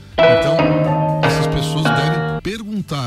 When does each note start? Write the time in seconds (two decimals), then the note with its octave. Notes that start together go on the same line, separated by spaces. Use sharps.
0.19 E3 E4 B4 E5
0.59 D#2 D3 C4 D#4
0.85 C#5 D#5 A5
1.23 C#3 A#3
1.85 A#3 F#4 G#5 F6